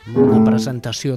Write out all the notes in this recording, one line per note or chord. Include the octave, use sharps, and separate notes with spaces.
E2
C3
A2